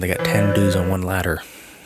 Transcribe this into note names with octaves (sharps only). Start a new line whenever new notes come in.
B4
E3 C5
D5
B4
C5
B4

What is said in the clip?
They got ten dudes on one ladder.